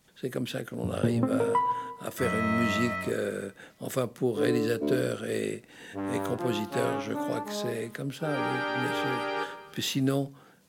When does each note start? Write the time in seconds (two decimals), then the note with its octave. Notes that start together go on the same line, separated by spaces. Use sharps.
0.84 F#2
1.04 A#2
1.23 C4
1.40 A#4
1.55 B5
2.19 F#2 D#5 E5
4.36 D3
4.81 D2
5.94 G2
6.38 F3
6.71 C#3
7.14 D4
7.45 G#3
8.21 D4 G4 G#4 A#4 G5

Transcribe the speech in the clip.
C'est comme ça que l'on arrive à, à faire une musique. euh, enfin, pour réalisateur et, et compositeur, je crois que c'est comme ça, oui, bien sûr. Puis sinon,